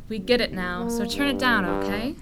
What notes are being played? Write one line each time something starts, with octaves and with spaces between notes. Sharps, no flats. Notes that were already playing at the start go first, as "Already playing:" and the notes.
F#2
D#2
A#3
G2
G2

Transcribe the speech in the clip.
We get it now, so turn it down, okay?